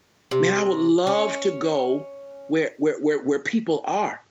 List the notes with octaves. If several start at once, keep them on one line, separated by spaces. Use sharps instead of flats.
C3
C#4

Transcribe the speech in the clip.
Man, I would love to go where where where, where people are.